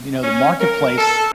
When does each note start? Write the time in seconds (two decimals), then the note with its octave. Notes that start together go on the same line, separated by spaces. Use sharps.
0.22 C#4
0.61 A#4
0.98 A4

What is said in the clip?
You know, the marketplace,